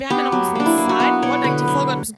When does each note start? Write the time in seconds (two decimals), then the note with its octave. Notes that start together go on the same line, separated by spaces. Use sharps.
0.10 B3 G4
0.32 F#3
0.55 A#3 D4
0.66 E4
0.78 A#3
0.89 F#4
1.00 B3
1.22 B2 C#5
1.44 D3 B4
1.68 F#3